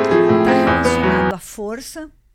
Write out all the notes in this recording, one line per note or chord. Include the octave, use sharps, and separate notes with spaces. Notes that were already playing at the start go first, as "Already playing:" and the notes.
Already playing: A2 A3 C4 G4 G#4
F3 G#4
A2
C4
E2
B3
F#3